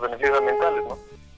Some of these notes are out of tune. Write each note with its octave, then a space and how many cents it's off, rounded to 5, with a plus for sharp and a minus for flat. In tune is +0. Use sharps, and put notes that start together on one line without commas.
G#4 +10